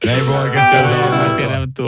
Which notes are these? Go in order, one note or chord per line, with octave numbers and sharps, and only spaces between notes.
B2 A4
B2
B2 G4
B2
F#4
G3
E4
B2